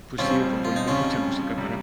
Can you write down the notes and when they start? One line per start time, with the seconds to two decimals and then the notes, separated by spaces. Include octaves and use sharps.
0.18 F2 C#3 G3 C4 C#4 F4
0.65 F4
0.76 D#4
0.88 F2 C#3 G3 C#4 F4
1.57 C3 G3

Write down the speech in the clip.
pues sigue componiendo mucha música para